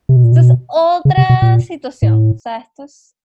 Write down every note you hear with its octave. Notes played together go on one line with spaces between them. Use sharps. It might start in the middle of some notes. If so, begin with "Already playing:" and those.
C3
B2
A#2
B2
C#3
C3
B2
A#2
A2